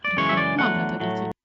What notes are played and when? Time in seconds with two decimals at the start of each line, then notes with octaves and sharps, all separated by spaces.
0.05 D5
0.17 F#2 C#3 E3 G#3 C#5
0.29 E5
0.37 D5
0.58 E2 D3 F#3 A3 F#5
1.00 A2 F#3 A3